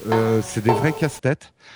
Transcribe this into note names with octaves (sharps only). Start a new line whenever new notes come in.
F#3
A4